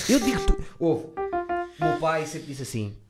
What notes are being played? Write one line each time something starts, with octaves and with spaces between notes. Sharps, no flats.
G4
G4
F4
F4
F4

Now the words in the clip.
Eu digo: tu... Ouve, o meu pai sempre disse assim: